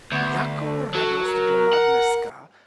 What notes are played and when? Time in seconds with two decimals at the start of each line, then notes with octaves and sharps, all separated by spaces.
0.12 D2 B3
0.63 A4
0.95 F#3 A4
1.25 A#4
1.73 F#5